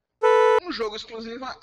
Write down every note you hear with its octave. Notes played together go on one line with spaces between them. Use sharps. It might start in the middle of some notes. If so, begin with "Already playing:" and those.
A4 B4